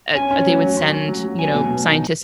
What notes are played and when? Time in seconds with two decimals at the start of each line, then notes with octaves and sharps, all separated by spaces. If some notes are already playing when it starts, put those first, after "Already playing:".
0.15 C#4 G#5
0.31 C#4
0.47 F#3
0.62 F#3
0.77 C#4
0.94 C#4
1.08 F#3
1.24 F#3
1.39 B3 G#5
1.55 B2
1.70 B2
1.86 D#4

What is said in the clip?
uh, they would send, you know, scientists